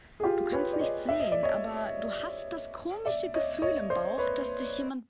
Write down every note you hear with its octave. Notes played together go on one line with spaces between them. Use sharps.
G#4
F4 G4
B4 C#5
D5
C#5 D#5
E5
D#5
D5
C#5 D#5
D5 E5
C#5 D#5
C#5 D#5
C5 D5
B4 C#5